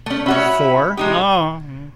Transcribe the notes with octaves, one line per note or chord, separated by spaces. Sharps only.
A3 C#4
C#4 E4 F#4 C#5 E5 B5
G#3 D#4 G4 D#6